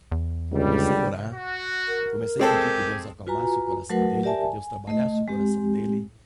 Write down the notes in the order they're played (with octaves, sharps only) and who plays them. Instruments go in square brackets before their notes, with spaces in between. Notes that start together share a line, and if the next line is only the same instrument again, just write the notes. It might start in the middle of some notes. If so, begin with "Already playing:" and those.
[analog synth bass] E2
[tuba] C#2 [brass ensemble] D3 G3
[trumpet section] F#4
[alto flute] A#4
[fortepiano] G#3 C4 A4 [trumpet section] G4 G#5
[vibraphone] F4 F#4 B4 G#5 A#5
F#3 A3 F#4 A#4 B4 F#5
G4 A#4 D5 E5 G#5 A5
G#5
A3 D#5
G#3 C4 G4